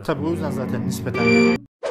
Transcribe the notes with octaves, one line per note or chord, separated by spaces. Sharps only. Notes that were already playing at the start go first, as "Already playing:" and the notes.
F#2 A2
F3 A#3 G4 F5 D7